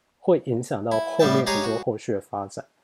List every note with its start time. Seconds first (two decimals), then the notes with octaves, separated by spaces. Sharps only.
0.92 E4
1.20 A2 G3 B3 E5 G5 A5
1.47 G#3 G4 G#4 C#5 A#5 D#6
1.64 F#4